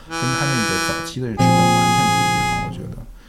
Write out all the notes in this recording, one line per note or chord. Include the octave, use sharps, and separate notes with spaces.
E3
A#2 F3 C4 G#4